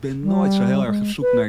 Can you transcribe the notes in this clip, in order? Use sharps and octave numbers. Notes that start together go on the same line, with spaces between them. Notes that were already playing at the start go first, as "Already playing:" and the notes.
G3
G#3
B4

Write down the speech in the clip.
ben nooit zo heel erg op zoek naar